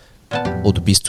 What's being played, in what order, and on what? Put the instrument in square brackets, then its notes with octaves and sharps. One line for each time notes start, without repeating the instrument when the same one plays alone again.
[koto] A#2 B3 A5
[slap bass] F2 A2 F#3 [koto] G4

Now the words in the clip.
oder bist